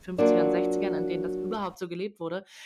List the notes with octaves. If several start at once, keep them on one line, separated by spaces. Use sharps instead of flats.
F#3 A#3 D4 F4